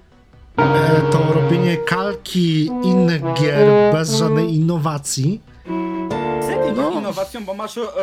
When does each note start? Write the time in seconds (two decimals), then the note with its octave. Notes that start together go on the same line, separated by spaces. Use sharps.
0.58 G#1 C#2 G2 C#3 A#4
2.68 B3
3.21 E3
3.55 G#3
4.08 A3
5.66 F#3 E4
6.10 D2 D3 A#3 F4 A5
6.53 C5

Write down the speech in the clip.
e, to robienie kalki innych gier bez żadnej innowacji, Setting No. jest innowacją, bo masz e,